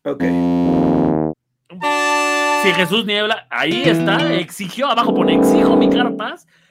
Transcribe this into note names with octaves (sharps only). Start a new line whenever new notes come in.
F2
D#2
D4 F#4 D5 A5
F4
E3
B3
D5
D#3 G3 A3 B3 C#4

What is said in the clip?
Ok. Sí, Jesús Niebla, ahí está, exigió, abajo pone, exijo mi hard pass.